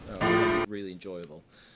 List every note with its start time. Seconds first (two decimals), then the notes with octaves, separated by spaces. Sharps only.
0.21 A#1 A2 F3 A6